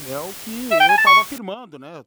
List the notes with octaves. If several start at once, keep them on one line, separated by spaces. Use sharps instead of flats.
E5
G5
G#5
A5
C#6